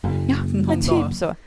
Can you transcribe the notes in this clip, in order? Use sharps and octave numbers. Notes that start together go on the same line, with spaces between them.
F#1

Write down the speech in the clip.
Ja, någon typ så.